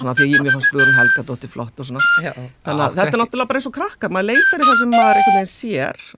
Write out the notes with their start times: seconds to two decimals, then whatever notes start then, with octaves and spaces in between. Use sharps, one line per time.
0.17 G6
0.33 G#6
0.48 G6
0.63 G#6
0.79 G6
1.99 F6
4.35 G#6
4.42 G6
4.62 D#6
4.72 F6
4.92 F5
5.02 G5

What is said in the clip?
svona, því að ég mér fannst Guðrún Helga dótti flott og svona, Já. þannig að þetta er náttúrulega bara eins og krakkar, maður leitar í það sem maður einhvern veginn sér.